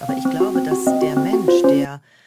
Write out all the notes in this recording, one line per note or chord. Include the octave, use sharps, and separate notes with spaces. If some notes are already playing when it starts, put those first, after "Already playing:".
Already playing: F5
C4
C4
F#4
C4
F#4
C4 D#5
F#4
C4
F#4
F4 C5
C#4 C5